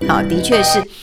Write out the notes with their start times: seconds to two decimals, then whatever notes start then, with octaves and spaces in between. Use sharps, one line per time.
0.01 D#1 C2 G2 C4 E4 B4
0.32 E1 B2 G#3 B4 F#5
0.52 D#5 G5